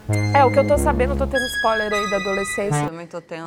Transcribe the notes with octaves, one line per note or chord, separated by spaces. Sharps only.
G#2 C7
C#2
G#6
D#6 B6
D3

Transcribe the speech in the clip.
É, o que eu tô sabendo, eu tô tendo spoiler aí da adolescência. Eu também tô tendo.